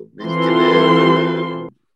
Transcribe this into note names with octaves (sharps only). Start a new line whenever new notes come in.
E3 C4 F4 A4 C6